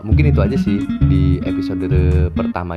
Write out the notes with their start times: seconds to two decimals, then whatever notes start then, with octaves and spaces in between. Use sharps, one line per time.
0.11 D#2 C#3 C#4
0.23 A#3
0.33 A#3
0.45 G#3
0.56 F#3
0.67 G#3
0.78 C#4
0.89 A#3
1.01 D#2 C#3 C#4
1.41 A#3
1.46 C#4
1.91 D#2 C#3
2.36 A#3